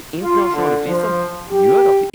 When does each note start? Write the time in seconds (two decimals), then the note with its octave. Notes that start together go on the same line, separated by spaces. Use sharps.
0.23 F4
0.53 D3
0.85 F3
1.50 G4